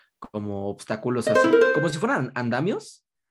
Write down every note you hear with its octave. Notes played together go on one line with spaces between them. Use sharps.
D#5
C5
E4
A#4
C5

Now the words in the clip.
como obstáculos así, como si fueran andamios.